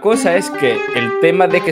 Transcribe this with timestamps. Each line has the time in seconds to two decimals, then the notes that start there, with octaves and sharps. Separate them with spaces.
0.13 C4
0.34 D4
0.54 G4
0.70 G4
0.74 G#4
0.88 G#4
0.95 G4
1.50 G3